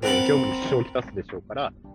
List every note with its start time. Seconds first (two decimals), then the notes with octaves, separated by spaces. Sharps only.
0.03 C4 A#4 F#5 A5 B5